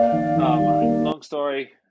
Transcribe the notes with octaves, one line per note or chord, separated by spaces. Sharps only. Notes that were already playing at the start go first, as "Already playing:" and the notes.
Already playing: A#3 D5 F5
D#3
D#3
G3
A#3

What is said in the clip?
Oh, mate, long story.